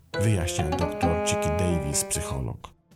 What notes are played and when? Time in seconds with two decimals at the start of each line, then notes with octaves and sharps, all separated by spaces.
0.14 E3 B4
0.36 F3
0.59 F#3 F4
0.72 C#4
0.81 G#3 D4
1.02 G#3 C4
1.70 G3
1.92 G3
2.14 G#3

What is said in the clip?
wyjaśnia dr Chicky Davis, psycholog.